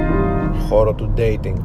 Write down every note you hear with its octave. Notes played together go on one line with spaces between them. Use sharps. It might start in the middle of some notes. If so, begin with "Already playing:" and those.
Already playing: C3 D#4 F4
E3 G3
D#3